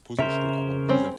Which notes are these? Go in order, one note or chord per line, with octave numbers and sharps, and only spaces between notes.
C#3 A#4 C5 E5
G3 C4 C#4